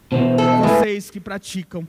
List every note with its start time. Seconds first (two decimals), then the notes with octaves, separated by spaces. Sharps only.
0.12 B2 E3 C5
0.38 A4 C5
0.51 D#5
0.63 A2 G#3 A3 G#4 B4